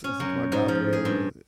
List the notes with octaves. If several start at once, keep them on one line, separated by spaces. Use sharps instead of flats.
C#4
F#2
G#2
F3
G#4
G2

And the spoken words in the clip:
Sigmar Gabriel